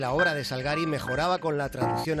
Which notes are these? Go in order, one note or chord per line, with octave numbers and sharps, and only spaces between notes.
G6
D6
G6
A#1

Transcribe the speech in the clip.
la obra de Salgari mejoraba con la traducción